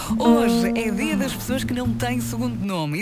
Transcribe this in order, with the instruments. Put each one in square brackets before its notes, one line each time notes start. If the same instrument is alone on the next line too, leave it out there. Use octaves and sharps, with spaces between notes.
[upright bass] A3
A#3
A3
G3
F3
A2
A2
F2
A#2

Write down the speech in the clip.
Hoje é dia das pessoas que não têm segundo nome.